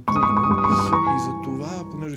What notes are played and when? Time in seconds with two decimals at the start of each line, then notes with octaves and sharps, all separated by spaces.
0.08 G#2 C#6
0.16 D#6
0.23 C#6
0.28 G#2 D#6
0.37 C#6
0.43 D#6
0.49 G2 C#6
0.58 D#6
0.64 C#6
0.70 G2 D#6
0.79 C#6
0.86 D#6
0.90 E3 A#5 C#6
1.07 G#5